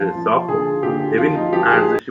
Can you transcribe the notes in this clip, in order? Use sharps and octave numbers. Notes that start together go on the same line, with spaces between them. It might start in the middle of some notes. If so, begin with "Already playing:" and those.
Already playing: F3 F4
F3
D3 G#4
D3 G4
F3 F4
D#4
F3 G4
G#4